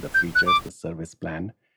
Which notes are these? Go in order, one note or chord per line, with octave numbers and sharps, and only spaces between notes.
G6
F#6
D6